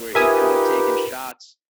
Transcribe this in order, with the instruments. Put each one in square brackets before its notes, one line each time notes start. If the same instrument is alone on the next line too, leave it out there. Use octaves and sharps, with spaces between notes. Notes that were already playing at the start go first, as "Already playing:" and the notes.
[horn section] D#4 F4 G4 [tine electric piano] A#4 [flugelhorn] B4 [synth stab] E5 G#5 D#6